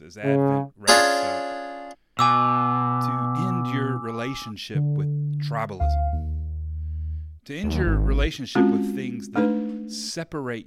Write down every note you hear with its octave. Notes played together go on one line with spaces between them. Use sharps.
C#3
C#4 D4 F4 G#4 C#5 A#5
B2 G#5 D6 E6
D3
D2 F5
D#2
D#2
G#1
G#3 C4 C#4 F4 F#4
A3 D4 D#4 B4